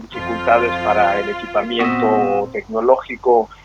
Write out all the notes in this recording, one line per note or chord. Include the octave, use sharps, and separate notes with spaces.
F2 F3 F4
A#2 B3 C4 F#4 D#5 E5